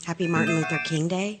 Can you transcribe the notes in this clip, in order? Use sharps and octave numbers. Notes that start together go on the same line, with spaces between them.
A6 D#7
A#2 A3 A#3 G6 E7
E5 D#6 G6 C7 D#7 E7
E5 F#5 C#6
D6 D7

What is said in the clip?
Happy Martin Luther King Day.